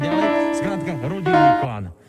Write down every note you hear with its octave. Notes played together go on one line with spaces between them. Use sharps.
D4
D#4
D4 E4
F#4
D#4 F4